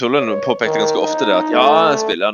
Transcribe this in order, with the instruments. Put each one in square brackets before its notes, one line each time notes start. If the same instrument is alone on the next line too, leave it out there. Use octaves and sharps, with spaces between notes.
[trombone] C#5
D#3
D#4
A3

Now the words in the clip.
Sollund påpekte ganske ofte det, at ja, spiller